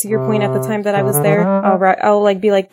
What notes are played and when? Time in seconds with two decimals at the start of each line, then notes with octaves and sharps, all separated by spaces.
0.07 C3
0.96 D3
1.00 C3
1.13 D3
1.24 D#3
1.36 F3
1.47 G3
1.63 G#3